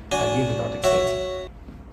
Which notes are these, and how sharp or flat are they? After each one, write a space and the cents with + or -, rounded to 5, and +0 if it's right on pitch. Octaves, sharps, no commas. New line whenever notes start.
D4 -20 F#4 +0 G#5 +0
F#4 +0 C#5 +0 E5 +10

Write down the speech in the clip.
I gave without expecting.